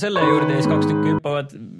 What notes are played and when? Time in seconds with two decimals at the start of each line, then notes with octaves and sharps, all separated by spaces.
0.16 C#5
0.21 D#3 B4
0.65 G#2